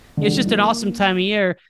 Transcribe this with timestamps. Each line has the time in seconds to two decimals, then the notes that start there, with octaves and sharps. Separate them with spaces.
0.17 D3
0.27 G3
0.36 D#4
0.46 F3
0.55 A#3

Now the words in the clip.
it's just an awesome time of year.